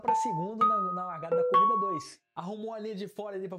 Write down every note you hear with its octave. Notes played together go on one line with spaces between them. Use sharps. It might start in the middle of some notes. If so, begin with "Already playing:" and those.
A5
D#6
B4
C#6